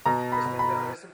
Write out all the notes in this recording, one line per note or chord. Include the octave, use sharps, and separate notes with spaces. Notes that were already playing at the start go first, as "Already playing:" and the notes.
B2 A#5
B5
B2
B5